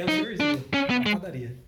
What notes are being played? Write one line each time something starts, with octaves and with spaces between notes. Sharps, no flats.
D#4
D4
C#4
B3
G#3